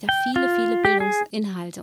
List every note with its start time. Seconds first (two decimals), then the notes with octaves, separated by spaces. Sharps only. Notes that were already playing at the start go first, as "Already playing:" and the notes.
0.09 G5
0.36 F4
0.85 G4
1.00 G#4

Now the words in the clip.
da viele, viele Bildungsinhalte